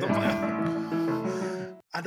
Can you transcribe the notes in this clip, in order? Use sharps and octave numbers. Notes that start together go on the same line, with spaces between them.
G2 E4
G2
A1
E3
A1
E3
F1
F#3
F#3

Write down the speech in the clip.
yeah. and